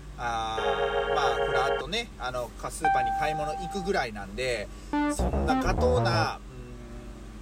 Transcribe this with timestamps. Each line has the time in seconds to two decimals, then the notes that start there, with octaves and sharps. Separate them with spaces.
0.57 G#4 A#4 C#5 F5 G5
2.85 G5
4.93 D4
5.19 B1
5.33 C#2
5.49 C4
5.65 D#1
5.78 D#2
5.97 A#2
6.14 A2